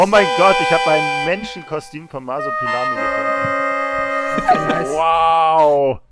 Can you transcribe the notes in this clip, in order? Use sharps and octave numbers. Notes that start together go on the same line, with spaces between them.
B4 G5
D#5
A5 A#5 C6
C#4 C5
D#5
G4 D5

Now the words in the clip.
Oh mein Gott, ich habe ein Menschenkostüm von Masopilami gefunden. Okay, nice. Wow.